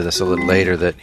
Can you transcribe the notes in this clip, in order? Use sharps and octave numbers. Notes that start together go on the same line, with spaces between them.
F#4
C4
G3